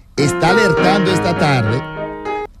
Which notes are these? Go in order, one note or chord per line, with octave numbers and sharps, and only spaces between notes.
F3 C4 F4
C3 A#4
D#3 F#3 C4 D#4
G#2
F#3 C#4
D#3
G#3 D#4
G#4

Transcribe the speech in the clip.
está alertando esta tarde